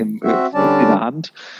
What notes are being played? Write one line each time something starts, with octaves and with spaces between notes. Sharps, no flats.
C4 F#4 E5
D3 G3 C#4 D4 D5 A5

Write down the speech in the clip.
im, äh, in der Hand